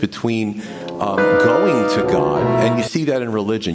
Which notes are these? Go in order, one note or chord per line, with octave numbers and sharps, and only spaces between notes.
F2 C#3 F3
D#4 B4 D5 F5
C#2 D3 F3 F#4
B2 G#3 A3 E4 A#4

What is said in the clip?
between um, going to God, and you see that in religion.